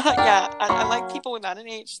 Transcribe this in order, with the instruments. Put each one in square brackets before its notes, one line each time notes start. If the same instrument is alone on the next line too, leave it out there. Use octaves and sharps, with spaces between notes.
[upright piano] F#5
[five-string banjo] D4 A#4 D5 [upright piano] G5
[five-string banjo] F#3 A#3 C#4 [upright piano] C#6
[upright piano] B5